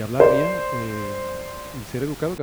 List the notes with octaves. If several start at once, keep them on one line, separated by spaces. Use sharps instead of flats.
C5 D5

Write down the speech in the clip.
hablar bien eh, y ser educado, que